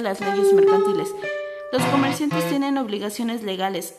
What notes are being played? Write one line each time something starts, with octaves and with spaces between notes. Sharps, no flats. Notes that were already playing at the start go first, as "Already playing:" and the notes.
G4
G#4
D5
A#2 E3
E3